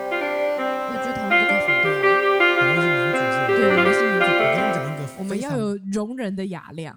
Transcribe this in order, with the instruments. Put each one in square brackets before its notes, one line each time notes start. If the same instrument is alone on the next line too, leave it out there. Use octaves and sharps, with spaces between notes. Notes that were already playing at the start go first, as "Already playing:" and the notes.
Already playing: [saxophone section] C3 G3
F4
D4
C3 G3 C4
C4
C3 G3 F4
D4
F4
G4
C3 G3 G4
G4
F4
F4
C3 G3 F4
C4
C3 G3 G4
C4
D4
F4
G4
C3 G3 F4
A3
C4